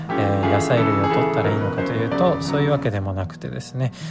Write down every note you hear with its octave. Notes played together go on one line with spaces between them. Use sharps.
E3 A3 C#4 F4 G4
E3 A3 C#4 F4 G#4
C#3 E3 A3 A4
G#4
C#3 E3 A3 A4
B2 F#3 A#3 C#4 A#4
B4
B2 F#3 A#3 C#4 C5
E2 C#3 F#3 D5
E2 C#3 F#3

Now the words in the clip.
えー、野菜類を取ったらいいのかというとそういうわけでもなくてですね、